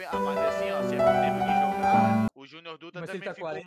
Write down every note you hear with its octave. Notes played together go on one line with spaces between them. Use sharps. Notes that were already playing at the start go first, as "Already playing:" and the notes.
G3 B4
G3 E5
D5
G3
B2
E5
G3 F#5
G5
G3
F#5
G3 G5
G3
G5
A2